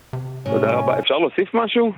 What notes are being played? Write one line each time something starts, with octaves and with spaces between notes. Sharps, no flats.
C3
A2 G3 C#4 C#5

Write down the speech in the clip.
תודה רבה. אפשר להוסיף משהו?